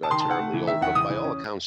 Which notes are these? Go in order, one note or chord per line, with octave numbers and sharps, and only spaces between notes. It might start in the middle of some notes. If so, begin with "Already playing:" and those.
A5
D#3 C6
A5
D#3 F#5
A3
E3
D#3 E5
E2 F#5
E3 D#6
E3
C#4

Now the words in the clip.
uh, terribly old. But by all accounts,